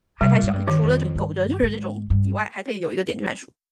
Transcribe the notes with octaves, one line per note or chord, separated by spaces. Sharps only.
C3 G3
A#2
G#2
G2
D#3
F2
G2
G#2
G2